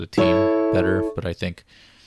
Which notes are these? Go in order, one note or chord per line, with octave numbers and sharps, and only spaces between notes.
E4 A4 C#5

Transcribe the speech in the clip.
the team better. But I think